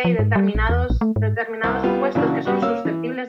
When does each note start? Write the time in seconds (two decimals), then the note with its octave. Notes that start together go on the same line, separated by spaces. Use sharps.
0.05 F3
0.19 G#2
0.36 G3
0.55 A#1
0.69 E2
0.90 A#1
1.01 A3
1.16 G#2
1.64 C2 E6
1.83 G3 B3 F4
2.15 A#2 C#3 E3 D4 F#4
2.45 G3 F#4
2.62 A#3 C#5 F5 E6
2.85 E3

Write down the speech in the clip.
hay determinados, determinados puestos que son susceptibles